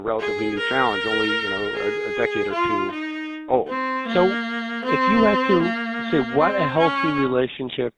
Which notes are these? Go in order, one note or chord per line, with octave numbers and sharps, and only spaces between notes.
G#4
A#4
G#4
F4
D#4
C4
A#3
C4
A#3
C4
C#4